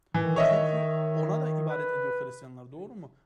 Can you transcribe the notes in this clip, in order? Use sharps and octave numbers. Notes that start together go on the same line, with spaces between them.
D#3 E3
C#5 D#5 E5
B4